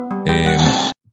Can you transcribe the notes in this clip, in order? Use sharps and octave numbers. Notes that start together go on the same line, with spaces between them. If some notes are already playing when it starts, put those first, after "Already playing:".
Already playing: B3
G3
G3 G5
G3 F#5
C4 A5